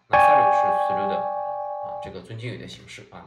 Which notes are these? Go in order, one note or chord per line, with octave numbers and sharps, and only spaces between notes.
D5 G5 G#5 C#6